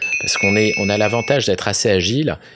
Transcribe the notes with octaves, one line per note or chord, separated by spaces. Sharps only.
E7
D#7
C#7
D#7
E7
D#7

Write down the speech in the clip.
parce qu'on est on a l'avantage d'être assez agile